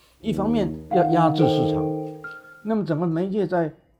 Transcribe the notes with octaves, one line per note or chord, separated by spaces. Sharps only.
D#2
D#3 F5 F#5
A4 C5 G5
F6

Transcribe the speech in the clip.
一方面要压制市场。那么整个媒介在